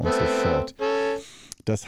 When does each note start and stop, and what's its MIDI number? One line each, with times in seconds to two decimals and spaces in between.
0.05 0.63 57
0.05 0.63 59
0.05 0.63 60
0.81 1.13 61
0.81 1.13 69